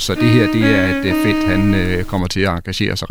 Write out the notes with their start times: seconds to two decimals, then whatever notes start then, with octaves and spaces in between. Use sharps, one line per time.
0.16 D#4
0.62 C#4
1.07 D#4